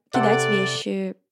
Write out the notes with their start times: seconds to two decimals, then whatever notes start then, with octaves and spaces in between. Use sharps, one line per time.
0.14 C3 A4 D5 F#5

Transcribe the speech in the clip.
кидать вещи,